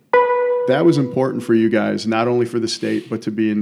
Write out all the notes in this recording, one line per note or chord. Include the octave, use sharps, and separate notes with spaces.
B4 B5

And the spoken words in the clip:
That was important for you guys, not only for the state, but to be in